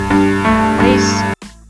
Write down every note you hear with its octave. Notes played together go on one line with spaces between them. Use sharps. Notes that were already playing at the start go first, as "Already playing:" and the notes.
Already playing: G2
G2
A3
G2